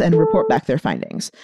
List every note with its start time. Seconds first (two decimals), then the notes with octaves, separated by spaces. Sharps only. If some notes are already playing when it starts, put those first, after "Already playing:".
0.13 A4